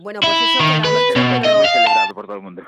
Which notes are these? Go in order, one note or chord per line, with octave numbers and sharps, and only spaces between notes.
E4
D#3
B4
B2
D#5
F5
A5